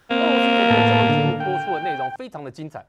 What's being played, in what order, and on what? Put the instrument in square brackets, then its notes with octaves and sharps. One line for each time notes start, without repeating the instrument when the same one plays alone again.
[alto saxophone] A#3 [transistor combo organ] C4
[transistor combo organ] A2 B3 A5
D3 A4
G5